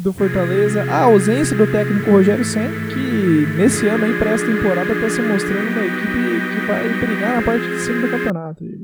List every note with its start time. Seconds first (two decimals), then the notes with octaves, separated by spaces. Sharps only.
0.18 C3 F3 G#3
1.96 G#2 E3 A3
3.71 D3 F3 G#3
5.49 F#3 B3 D#4 G4
7.25 F3 G#3 C4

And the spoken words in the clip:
do Fortaleza, a ausência do técnico Rogério Senna, que nesse ano aí para essa temporada tá se mostrando uma equipe que vai brigar na parte de cima do campeonato.